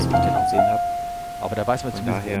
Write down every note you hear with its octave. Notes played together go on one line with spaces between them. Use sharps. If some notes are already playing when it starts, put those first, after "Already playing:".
Already playing: F1 E2 C3
F5
F#5
E5
F5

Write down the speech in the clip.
richtig, genau. gesehen habe. Aber da weiß man Von zumindest, worum